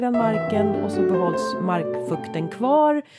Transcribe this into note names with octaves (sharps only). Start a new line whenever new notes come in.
E5
E3
E5
G2
G4
A3 D4
F#4
A3
C5
A3
C5
A3
D5
B2
A5
A3
G5
G3
G3